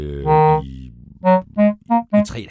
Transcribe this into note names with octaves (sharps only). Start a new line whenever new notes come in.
D#3
F#3
G#3
A#3
G#3